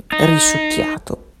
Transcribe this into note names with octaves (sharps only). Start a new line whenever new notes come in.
D#4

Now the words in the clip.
risucchiato.